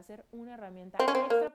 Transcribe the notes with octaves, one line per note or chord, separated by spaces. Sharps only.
C4
C#4
C4
A#3